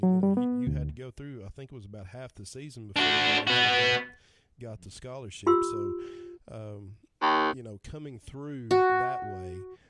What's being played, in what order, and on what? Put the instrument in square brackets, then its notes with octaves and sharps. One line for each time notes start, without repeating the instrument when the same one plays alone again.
[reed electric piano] F#3
G3
B3
D2
[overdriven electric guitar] D4 F#4
B3 F#4
[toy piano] F4 G4 C6 E6
[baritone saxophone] D#2
[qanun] F#4